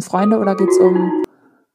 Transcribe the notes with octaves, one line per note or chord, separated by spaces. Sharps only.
A4
G#4
F4
F#4
F4
D#4
E4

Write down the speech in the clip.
Freunde oder geht's um